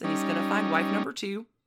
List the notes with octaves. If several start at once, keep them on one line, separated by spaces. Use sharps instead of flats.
G3 C#4 D#4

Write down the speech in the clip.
and he's going to find wife number 2,